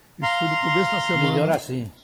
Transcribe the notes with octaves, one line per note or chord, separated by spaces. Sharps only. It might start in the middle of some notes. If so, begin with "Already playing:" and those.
F5 A#5 C6